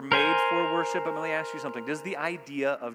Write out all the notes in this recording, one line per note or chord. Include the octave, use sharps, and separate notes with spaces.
A#4 C5 G#5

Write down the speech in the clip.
made for worship. But let me ask you something Does the idea of